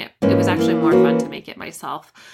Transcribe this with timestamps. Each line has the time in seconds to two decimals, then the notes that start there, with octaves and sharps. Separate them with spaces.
0.22 G#2 E3 A#3 C#4
0.51 D#4
0.56 E3 A#3 C#4 E4
0.81 E4
0.91 E3 A#3 C#4 F#4